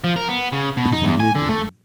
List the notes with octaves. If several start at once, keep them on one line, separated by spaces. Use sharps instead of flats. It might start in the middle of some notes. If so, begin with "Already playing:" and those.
F3
A#4
B3
C#3
B2
D#4
E2
G#5
D3
A3